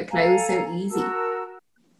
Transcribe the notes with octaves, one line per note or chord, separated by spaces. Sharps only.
A4 F5 G#5 A#5
F#4 A#4 A5 E6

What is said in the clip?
of clothes so easy.